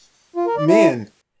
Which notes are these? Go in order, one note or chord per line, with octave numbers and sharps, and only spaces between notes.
F4
A#4
D5
E4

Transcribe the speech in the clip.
man,